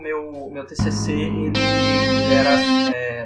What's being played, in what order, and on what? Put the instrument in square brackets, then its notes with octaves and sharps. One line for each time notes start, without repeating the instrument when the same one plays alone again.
[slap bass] A1 G#2 G#3
[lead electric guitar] C4